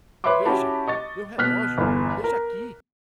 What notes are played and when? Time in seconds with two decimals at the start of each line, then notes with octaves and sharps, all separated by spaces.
0.24 B4 C#5 E5 B5 C6 D6
0.45 C#4 E4 F#4 G4 A5 B5
0.88 D#5 C#6 A6
1.38 B2 F6 F#6 B6
1.78 G1 E2
2.24 A#4